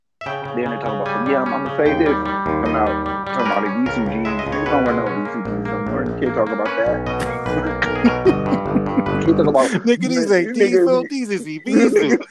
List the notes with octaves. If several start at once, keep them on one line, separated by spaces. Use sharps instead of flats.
E5
C#3 G5
C#3
C#3
C#3
G3 G#5
G3
C#4
C#3
D#2 G5
G3
G3
D#2
D#2 D#5
G3
G3
G3
B4
C#4 A#4
C#4
C#2 A#4
C#2
G#3 E5
D#5
C#2
C#5
B2 B4
G#3
C#4
A#3
A#1
A#3
A#1
A#1
A#3
A#3
C#4 B4
B1
B2 D#5
A#3
B1 B4
A#3
B1 A#4
G#4
B2 A#4
G1 D#5
G2
G1
G2
G1 B4
G1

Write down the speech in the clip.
Then they're talking about some. Yeah, I'm, I'm gonna say this coming out talking about the Evisu jeans. Niggas don't wear no Evisu jeans no more. You can't talk about that. can't talk about Nigga, these ain't nigga- diesel, these is diesel.